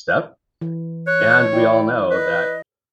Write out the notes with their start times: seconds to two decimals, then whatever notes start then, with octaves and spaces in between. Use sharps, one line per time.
0.61 E3
1.07 C#5 F#6
1.53 E4 D5 G5
2.11 B4 D#5